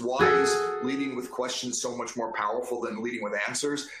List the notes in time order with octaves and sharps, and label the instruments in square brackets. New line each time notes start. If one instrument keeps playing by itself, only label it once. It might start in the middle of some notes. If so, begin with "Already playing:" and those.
[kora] F#4 G#4 A4